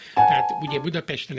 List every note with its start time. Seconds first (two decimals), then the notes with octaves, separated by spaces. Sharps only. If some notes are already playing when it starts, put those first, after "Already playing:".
0.16 B4 D5 F#5 G#5 A5
0.67 D4 F4